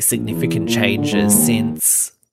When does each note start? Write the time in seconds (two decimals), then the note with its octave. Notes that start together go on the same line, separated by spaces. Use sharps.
0.12 A#1
0.30 E2
0.66 A#2
0.97 D3
1.11 G#2
1.34 D#2